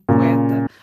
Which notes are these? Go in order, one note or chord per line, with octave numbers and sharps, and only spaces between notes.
A#2 C#3